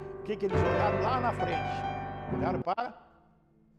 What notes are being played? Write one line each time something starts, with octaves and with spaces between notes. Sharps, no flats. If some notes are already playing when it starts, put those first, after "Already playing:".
Already playing: G1 F#4 G4
G1 G2 F#3 A4
C5
D5
E5
F#5
G5
F#5
G5
E1 D2 C3 F#3